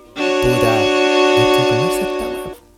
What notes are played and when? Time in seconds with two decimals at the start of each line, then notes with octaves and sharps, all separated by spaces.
0.16 D4 F#4 C#5